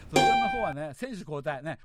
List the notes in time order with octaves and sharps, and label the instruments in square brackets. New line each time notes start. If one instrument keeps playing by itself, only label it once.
[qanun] G5